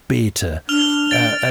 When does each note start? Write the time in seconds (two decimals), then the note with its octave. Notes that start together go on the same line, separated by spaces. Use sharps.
0.69 D4 F6 F7 G7
1.11 A6 D7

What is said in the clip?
bete. Äh,